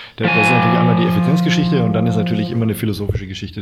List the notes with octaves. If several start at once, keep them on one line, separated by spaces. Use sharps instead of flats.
F3 G#5